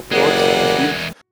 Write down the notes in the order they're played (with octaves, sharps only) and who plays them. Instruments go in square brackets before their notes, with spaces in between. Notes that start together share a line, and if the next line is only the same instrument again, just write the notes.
[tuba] F#1 [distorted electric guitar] E2 G#3 [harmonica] G3 F#5 [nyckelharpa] A#4 D5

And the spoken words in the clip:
a prótese, com os dedos.